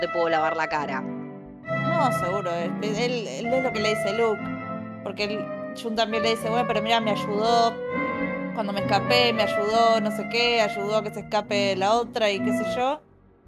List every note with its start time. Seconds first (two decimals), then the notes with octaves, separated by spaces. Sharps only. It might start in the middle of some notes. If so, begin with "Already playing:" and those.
Already playing: E5
0.78 D3 G3 B3
1.66 C#3 E3 G3 C4 E5
2.56 E3 G3 A#3 C#4
3.44 D#3 F#3 A3 F5
3.74 E5
4.04 F5
4.33 A2 F3 A3 C4 E5
5.22 D3 G3 C4 D#5
6.11 E3 G3 A#3 D5
6.40 C#5
6.70 C#5
6.99 D3 F#3 B3 C5
7.45 B4
7.89 D#3 F#3 A#3 C#4 C5
8.77 C3 D#3 F#3 A#3 C#4 C#5
9.07 D5
9.37 E5
9.66 D#3 G#3 C#4 E5
10.11 F5
10.56 D#3 F#3 A#3
11.44 B2 F#3 A#3 C#4
12.33 A#2 F#3 B3 E5